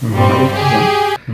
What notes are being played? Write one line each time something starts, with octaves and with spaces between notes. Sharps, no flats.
G2 G3 C4
G4 G#4